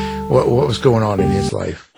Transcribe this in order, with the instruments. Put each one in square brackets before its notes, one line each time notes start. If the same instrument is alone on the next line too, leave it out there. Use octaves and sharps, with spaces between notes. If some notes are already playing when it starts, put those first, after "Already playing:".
Already playing: [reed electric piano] D2 D3 G3 [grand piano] A4
[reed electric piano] D2 C#3 G3 A#3 [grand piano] G4